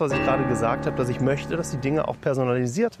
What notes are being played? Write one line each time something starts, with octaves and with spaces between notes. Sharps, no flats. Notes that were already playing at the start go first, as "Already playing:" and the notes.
D1 C#4 D#4 G4 E7 F7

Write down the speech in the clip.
was ich gerade gesagt habe, dass ich möchte, dass die Dinge auch personalisiert